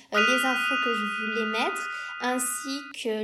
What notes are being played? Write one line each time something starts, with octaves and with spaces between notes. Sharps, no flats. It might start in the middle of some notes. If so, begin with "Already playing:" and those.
D#6 F6 F#6 B6 D#7 F7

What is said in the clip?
les infos que je voulais mettre ainsi que